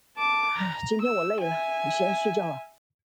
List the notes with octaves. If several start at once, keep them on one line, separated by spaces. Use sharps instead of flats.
A5 D6
A#5
E6
E5 G#5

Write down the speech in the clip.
今天我累了，你先睡觉啊。